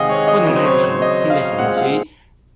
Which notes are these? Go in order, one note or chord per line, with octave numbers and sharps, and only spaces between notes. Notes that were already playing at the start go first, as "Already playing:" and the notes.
Already playing: C3 D#3 G#3 C4 D#5 F5 F#5 G#5
C#5
D#5
C#3 F#3 C4 D#5
C5
C#5
C5
D#5
F5
A#2 G#3 C4 F#5
F5